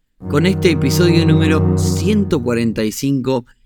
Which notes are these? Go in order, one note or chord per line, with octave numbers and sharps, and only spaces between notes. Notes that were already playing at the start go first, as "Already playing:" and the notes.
F#2 D#3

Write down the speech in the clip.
con este episodio número 145